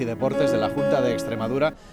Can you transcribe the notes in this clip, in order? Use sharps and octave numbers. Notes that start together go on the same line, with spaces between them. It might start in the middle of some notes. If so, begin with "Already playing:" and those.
Already playing: G#2 E3
G#3
C#4
E3
G#2 C#4
E3
G#2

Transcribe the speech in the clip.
y Deportes de la Junta de Extremadura,